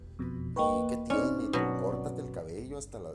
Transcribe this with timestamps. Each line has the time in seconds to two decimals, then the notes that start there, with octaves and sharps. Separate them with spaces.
0.19 F2 B2
0.56 A#3 B4 D#5 G5 C#6
1.10 C4 C#4 D#4 C5 D5
1.53 B2 F#3